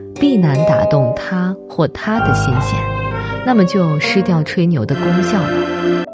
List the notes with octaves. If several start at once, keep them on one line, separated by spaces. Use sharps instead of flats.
F#3
G#3
G#1 G5 F6
C5
A#4
C#5
A#3
F2 F3 D4 F4 E5 G6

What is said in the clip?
必难打动他或他的心弦，那么就失掉吹牛的功效了。